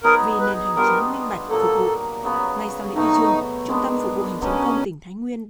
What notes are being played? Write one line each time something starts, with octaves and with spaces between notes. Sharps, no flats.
F#3 B3 D#4 G#4 A#4
B4
G3 B3 D4 F4 A#4
A#2 F#3 A#3 A4
C#3 F#3 B3
B2 F#3 A3 D#4
D#3 G#3 B3 D4
B2 F#3 B3 C#4 D4